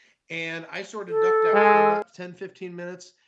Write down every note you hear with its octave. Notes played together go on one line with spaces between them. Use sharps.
A4
G#3